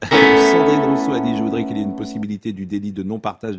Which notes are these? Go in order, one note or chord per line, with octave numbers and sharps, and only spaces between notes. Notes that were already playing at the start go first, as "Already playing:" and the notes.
A3 B3 C#4 E4 A#4